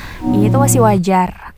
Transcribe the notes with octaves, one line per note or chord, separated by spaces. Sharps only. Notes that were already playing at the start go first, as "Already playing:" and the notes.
A#2 F#3 B3 D#4
B3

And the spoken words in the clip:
ini tuh masih wajar.